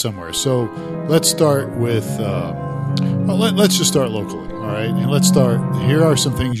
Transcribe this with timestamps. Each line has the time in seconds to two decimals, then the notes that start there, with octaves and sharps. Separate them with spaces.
0.11 C4
0.26 E4 G#4
0.43 C4
0.59 E4 G#4
0.76 E3
0.92 G#3 D#4 G#4 D#5
1.08 E3
1.24 G#3 D#4 G#4 D#5
1.41 A2
1.57 G#3 C#4 F#4 C#5
1.73 A2
1.90 G#3 C#4 F#4 C#5
2.06 C#3
2.21 E3 C4
2.38 C#3
2.54 E3 C4
2.70 A2
2.87 F#3 C#4 G#4
3.03 A2
3.19 F#3 C#4 G#4
3.36 C4
3.52 E4 G#4
3.69 C4
3.84 E4 G#4
4.00 G#3
4.17 C4 E4 A4 C5
4.33 G#3
4.49 C4 E4 A4 C5
4.66 C#3
4.82 F#3 A3 C4
4.98 C#3
5.15 F#3 A3 C4
5.31 C3
5.47 E3 G#3 D#4 F#4
5.63 C3
5.80 E3 G#3 D#4 F#4
5.96 C4
6.12 D#4 F#4
6.28 C4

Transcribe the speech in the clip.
somewhere. So let's start with. Um, well, let, let's just start locally. All right, and let's start. Here are some things